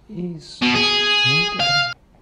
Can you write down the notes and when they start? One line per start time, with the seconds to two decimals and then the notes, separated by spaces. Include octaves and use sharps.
0.62 B2
0.75 G#4
1.60 F5